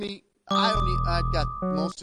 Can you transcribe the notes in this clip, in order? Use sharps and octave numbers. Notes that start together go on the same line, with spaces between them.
G3 D6 D#6
E1
F#3